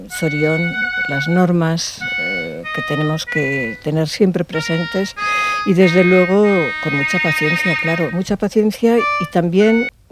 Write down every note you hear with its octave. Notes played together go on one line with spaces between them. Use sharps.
F#5
F#5
D#5
B4
A#4
G#4
D#4
D#4
D5
F#5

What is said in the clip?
Sorión, las normas eh, que tenemos que tener siempre presentes y desde luego con mucha paciencia, claro, mucha paciencia y también